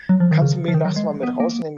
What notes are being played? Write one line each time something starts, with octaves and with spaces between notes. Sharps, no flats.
F#3
F3
D#3
C#3
F3
D#3
F#3
G#3
B3
A#3